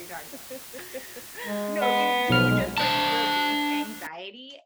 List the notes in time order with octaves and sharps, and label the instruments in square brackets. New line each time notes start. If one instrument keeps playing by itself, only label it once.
[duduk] G#3
[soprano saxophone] B3
[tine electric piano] B1 F6 [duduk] F3
[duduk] G#3
[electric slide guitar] D4 C5 A5